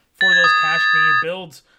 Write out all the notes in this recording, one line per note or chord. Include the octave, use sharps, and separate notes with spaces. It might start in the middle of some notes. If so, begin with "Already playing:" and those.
A6
G#6
D#6